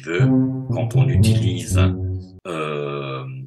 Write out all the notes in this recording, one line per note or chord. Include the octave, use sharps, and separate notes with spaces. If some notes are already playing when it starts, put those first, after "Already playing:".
C3
A#2
C3
F#2
A2
F#2